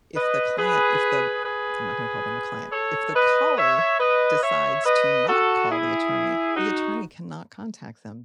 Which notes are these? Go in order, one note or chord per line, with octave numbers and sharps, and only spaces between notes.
B4 D#5
G#4 B4
G#4 B4
A4 C#5
B4 D#5
C#5 E5
B4 D#5
C#5 E5
B4 D#5
F#4 A4
E4 G#4
D#4 F#4